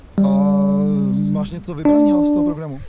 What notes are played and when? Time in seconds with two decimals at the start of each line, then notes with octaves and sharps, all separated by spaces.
0.18 G3
1.85 D4